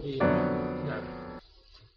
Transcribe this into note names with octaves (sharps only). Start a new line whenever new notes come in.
F2 D3 F#3 B3 D5